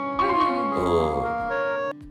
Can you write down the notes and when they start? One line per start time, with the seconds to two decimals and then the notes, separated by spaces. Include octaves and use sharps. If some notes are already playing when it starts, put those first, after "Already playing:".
Already playing: C#4 C#6
0.19 F4 C#6
0.29 C6
0.40 C#4 C#6
0.71 G#4
0.97 A#3
1.24 A#4
1.50 C#5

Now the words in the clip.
うんうん。